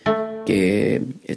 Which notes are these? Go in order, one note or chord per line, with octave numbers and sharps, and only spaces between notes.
A3